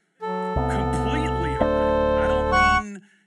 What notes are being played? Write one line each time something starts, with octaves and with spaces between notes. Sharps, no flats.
F#3 A4
C2 B3
D1 A3 D4 C5
F#5 C#6